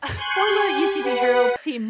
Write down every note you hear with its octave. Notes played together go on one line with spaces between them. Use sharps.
G#5 C6 C#6 F#6 G6
G4 G#5
B4 F#5